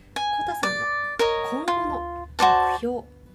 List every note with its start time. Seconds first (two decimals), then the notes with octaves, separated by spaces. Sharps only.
0.16 G#5
0.63 D5
1.19 A#4 C#5 D#5
1.68 F4
2.39 F#4 C5 D5 A5